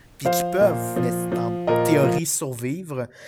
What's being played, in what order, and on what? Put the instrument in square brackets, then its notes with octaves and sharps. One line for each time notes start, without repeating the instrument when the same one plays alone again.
[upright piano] F3 C5 F5
A#2
F3
F3
A#2 A#4 D#5
F3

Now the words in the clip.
puis qui peuvent en théorie survivre